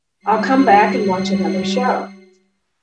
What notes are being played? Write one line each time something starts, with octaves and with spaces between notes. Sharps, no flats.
G3 F#4 C7